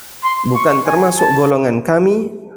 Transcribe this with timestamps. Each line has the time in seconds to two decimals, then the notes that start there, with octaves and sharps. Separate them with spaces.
0.23 C6
0.55 C#6
0.87 G#5
1.18 A5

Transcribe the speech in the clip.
Bukan termasuk golongan kami